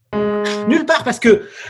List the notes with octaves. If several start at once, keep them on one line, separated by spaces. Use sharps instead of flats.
G#3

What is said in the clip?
Nulle part parce que